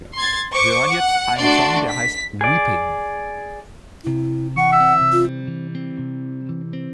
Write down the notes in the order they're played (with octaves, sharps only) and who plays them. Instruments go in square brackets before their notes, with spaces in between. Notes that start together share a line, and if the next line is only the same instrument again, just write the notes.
[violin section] C6 G#6 A6
C5 C#6 D6
F#5
A3 D4 F#4 D5 C6
B6
[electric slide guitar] G#4 D5
[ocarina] E4
[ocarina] F#5 [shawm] C#6
[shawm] E5
[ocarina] F4